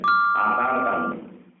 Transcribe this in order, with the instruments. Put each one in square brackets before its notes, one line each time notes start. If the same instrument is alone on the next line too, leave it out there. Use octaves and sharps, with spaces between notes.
[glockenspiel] D6 F6